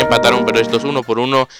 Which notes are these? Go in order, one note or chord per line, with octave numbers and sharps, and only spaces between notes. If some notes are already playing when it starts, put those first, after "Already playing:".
Already playing: D#4 A#4
B2
G3
A#3